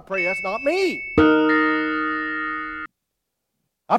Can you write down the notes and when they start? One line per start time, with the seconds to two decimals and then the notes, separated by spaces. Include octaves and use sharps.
0.14 C#7 E7
1.18 D#4 A#4 D#6 F6 F#6
1.49 A6 A#6 C7